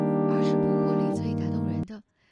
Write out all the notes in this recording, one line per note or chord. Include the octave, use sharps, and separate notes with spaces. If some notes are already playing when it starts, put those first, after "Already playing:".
Already playing: D#3 G3 A#3 D4 G4
G2 D#3 A#3